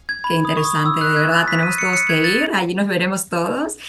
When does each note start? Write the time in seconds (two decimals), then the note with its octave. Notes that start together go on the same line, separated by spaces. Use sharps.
0.09 G#6
0.24 B5
0.45 D#6
0.57 C#6
0.65 D#6
0.86 E6
1.01 F#6
1.16 G#6
1.32 A6
1.48 B6
1.63 D#7
1.78 C#7
1.93 C#7
2.09 G#6
2.24 A6